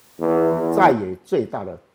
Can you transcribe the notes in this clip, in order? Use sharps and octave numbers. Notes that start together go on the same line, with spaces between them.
E2
E2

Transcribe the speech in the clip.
在野最大的